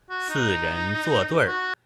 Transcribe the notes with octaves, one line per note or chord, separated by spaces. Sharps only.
F#4
D#4
F#4